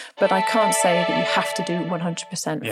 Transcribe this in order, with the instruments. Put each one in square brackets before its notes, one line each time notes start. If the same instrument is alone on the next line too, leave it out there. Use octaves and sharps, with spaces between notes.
[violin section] A4 D5 E5 A5